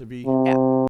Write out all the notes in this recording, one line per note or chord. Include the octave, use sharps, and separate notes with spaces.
C3